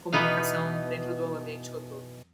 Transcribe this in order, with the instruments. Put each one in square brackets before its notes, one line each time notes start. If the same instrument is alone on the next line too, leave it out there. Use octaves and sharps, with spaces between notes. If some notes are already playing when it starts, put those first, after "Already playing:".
[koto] B2 E3 B3 D#4 F5